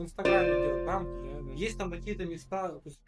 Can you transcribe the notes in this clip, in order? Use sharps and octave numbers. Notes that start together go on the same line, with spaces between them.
F1 F4 C5 D5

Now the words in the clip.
Инстаграме делать. Там Да, да. есть там какие-то места, то есть,